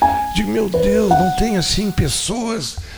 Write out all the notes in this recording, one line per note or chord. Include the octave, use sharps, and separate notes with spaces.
G#5
B4
F#5